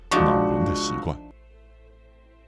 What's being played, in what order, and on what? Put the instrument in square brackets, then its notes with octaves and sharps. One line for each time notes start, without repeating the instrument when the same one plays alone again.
[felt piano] C#2 F#4 C#6 [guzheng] F3 D4 D#4